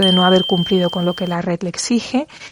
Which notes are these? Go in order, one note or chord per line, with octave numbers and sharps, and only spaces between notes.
G7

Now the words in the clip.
de no haber cumplido con lo que la red le exige